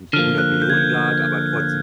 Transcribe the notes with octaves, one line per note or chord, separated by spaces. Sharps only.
D3 F3 A#3 F6
F#6
G6
G#6
G6